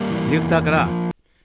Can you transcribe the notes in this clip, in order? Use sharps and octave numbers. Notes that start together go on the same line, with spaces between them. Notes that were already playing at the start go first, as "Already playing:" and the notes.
Already playing: G3 A#3
E3
E2
F3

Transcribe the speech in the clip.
ディレクターから、